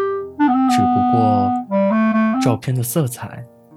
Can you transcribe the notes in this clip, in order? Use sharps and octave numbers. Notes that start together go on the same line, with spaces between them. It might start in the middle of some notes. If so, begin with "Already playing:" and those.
Already playing: G4
D4
B3
C4
B3
G3
A3
A3
C4